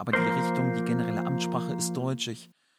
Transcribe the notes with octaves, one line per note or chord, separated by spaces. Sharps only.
F3 A#3 A#4 C5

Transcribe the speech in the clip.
Aber die Richtung, die generelle Amtssprache ist Deutsch. Ich